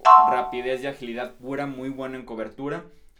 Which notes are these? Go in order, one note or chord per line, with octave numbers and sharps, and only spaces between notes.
E5 F#5 A5 C6 C#6 E6